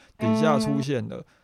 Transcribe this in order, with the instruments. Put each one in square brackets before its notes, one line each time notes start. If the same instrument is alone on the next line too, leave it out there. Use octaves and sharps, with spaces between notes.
[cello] A3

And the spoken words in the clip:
底下出现了